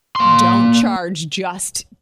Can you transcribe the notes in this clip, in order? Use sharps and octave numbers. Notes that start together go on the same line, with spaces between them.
A#3 C6